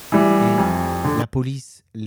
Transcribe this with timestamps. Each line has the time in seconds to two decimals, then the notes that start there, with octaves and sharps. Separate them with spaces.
0.12 E3 G3
0.58 F2
1.04 D3